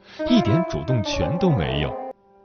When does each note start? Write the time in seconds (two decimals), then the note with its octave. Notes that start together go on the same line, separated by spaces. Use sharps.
0.19 D#4
0.27 E4
0.36 F4
0.45 E4
0.88 D#4
1.05 D4
1.13 C#4
1.21 C4
1.30 C#4
1.39 C4
1.47 B3
1.56 A#3
1.64 A3
1.72 G#3
1.81 B3
1.91 C4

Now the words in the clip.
一点主动权都没有。